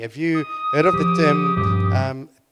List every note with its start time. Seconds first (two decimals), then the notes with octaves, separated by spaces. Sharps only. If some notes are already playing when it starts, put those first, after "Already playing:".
0.35 D#6
0.93 F3 G4
1.57 G2 F3 G4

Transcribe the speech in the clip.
Have you heard of the term um,